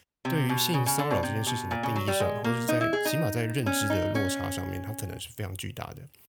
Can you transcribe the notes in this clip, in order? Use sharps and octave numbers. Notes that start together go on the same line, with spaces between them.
C3
B2
C#3
C#3
D3
B2
C3
B2
A#2
C#3
F#3
G3
G#3
A#3
D#4
E4
G#4
D#4
C#4
D#4
C#4